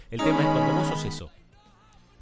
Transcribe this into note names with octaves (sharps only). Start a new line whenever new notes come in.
D#3 G#3 B3 C#4 D#4 B5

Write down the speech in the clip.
El tema es cuando vos sos eso,